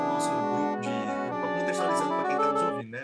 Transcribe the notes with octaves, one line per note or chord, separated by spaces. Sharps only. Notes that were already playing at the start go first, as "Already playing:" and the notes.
Already playing: F#2 E3 B3 D4 E4 G#4
G#3 B3 F#4
C#4
C#4
F#3 C#4 D4 G#4 D5
F#4
E4
D4
E4
G#3 C#4 F#4 G#4 D5
A4
A4